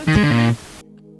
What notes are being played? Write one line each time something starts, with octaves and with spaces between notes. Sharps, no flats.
D#3
G#3
D3
A#2